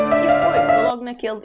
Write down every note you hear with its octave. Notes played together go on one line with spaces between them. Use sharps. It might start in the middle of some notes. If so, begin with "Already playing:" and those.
Already playing: D3 A3 D5
E5
F5
F5
F5
E5